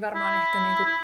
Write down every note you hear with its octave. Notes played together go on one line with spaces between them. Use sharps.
E4
E4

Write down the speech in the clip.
varmaan ehkä niinku